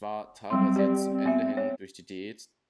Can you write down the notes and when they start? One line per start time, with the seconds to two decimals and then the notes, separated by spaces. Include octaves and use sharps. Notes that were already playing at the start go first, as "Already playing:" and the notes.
0.50 F#3 G3 C4 C6
0.76 G4 D5
1.11 C4
1.26 B3 E5
1.57 C#5